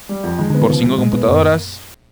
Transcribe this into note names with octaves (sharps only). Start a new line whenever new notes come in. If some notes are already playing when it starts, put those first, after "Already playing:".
G3
F2
D#3 G#3
D3 B3
D#3
C#3 F3
G#2 C3
A#2 G#3
A#2 B3
F#2 A#3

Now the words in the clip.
por cinco computadoras